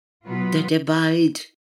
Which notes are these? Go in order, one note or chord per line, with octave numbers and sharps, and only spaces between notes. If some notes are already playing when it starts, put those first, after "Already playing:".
B2 F#3 B3 F4 B4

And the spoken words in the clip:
that abide